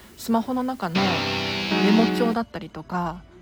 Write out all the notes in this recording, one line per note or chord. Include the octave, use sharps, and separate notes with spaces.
E2 G2 C3 G3
F#3 G#3 D#4